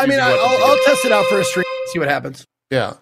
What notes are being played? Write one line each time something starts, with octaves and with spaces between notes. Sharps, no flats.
C5 D#6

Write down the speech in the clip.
i mean I, weapons I'll. I'll test it out for a stream see what happens Yeah.